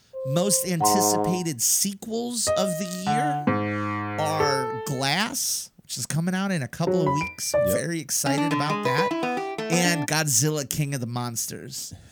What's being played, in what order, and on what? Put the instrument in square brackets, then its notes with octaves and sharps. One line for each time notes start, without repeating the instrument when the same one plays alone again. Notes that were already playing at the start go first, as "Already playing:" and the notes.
[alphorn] C5
[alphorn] G#2 [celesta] F#5 A#5 C6
[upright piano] D#5
D3
G#2
A4
F#3
B5
D7
D5
[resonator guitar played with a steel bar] C#4
D4
D3
G#3
B4
B4
E4
B3
G4
A3
B3
D4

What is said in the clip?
most anticipated sequels of the year are Glass, which is coming out in a couple of weeks. Yep. Very excited about that. And Godzilla King of the Monsters.